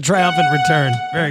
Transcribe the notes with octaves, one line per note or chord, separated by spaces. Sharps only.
F#5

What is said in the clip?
triumphant return. Very